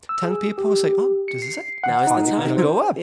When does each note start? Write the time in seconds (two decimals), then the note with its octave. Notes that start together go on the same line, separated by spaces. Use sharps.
0.09 E6
0.23 G#4
0.58 G4
1.28 C#7
1.42 C7
1.84 F#5
2.07 D#4
2.57 C5